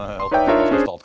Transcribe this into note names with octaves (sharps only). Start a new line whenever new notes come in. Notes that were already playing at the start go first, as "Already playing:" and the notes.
C6
D#4 B4 C#5 D5 E5 G5
D4 D#4 F4 A#4 C#5 E5
C#4 D4 G#4 C5